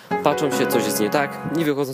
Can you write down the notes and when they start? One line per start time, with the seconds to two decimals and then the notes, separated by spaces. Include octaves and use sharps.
0.11 F#2 G#4
0.31 F#4 B4
0.52 C#3 G#3 F#4 B4
0.64 B4
0.72 G#4 C#5